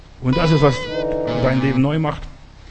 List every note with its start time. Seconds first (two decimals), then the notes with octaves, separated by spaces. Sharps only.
0.33 B4
0.85 D3 E3 D#4
1.27 A#2